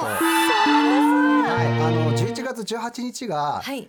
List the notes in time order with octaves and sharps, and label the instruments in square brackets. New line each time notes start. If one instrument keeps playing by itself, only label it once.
[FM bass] E4 [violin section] A5 B5
[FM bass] D4
[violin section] A#3 A#4
[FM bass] A#2